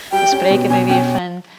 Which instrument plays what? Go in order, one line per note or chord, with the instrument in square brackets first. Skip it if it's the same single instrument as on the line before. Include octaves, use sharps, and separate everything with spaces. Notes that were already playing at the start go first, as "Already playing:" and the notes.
[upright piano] G3 [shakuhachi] G5
[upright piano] C#4
B2
[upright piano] B2 [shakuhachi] G#5
[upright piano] C#4 [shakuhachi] G5